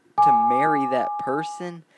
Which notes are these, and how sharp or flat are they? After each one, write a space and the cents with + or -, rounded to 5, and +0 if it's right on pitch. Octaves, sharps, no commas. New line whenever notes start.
G#5 +0 D6 +15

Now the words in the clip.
to marry that person,